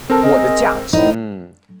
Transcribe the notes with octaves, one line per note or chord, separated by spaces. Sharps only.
C4 A4 A#4
G#4 D#5
C2 A2 D#4